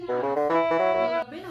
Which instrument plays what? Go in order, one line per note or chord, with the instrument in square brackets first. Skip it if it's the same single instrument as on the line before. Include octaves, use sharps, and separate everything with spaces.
[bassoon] B2
C#3
D3
[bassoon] E3 [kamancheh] E4
[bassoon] E3
F#3
F#3